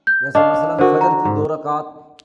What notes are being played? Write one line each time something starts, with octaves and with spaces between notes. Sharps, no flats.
G6
D4 C#5 D#5 F5
D3 F#4 A#4 C5
A#5
G#2